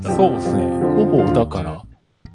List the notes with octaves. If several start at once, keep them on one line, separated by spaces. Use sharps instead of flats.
F2 C3 F3 G4 G5
F2 C3 F3
F2 D3 F3
D3 F3 F4 F5